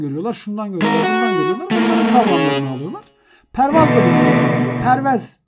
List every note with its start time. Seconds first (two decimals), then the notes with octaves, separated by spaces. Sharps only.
0.82 G#3 A#4
1.03 F#4
1.71 A3 A#3
2.27 C#4 G#4
3.71 B2 D3 E3 A3